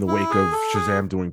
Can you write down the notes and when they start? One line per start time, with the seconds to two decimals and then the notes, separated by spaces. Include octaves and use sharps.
0.08 E4
0.30 G#4
0.52 A4
0.75 G#4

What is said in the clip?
the wake of Shazam doing